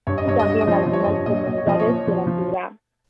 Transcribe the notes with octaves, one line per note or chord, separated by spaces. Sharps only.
G2 C#5
D#5
G2 C#5
D#5
G2 C#5
D#5
F3 C#5
F3 D#5
C#5
G2 D#5
C#5
A#2 D#5
C#5
A#2 D#5
C#5
F3 D#5
C#5
A#2
F3
F3